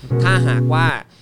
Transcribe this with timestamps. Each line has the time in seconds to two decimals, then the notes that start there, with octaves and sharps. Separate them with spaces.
0.10 B2 G#3 C#4 F#4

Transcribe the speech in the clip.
ถ้าหากว่า